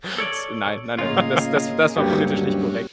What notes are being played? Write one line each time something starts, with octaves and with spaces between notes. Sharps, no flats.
A4 C#5 D5
A2 C#3 A#3 C#4 F4 G#4 D#5
D2 G2 F#3 A#3 C#4 G4 B4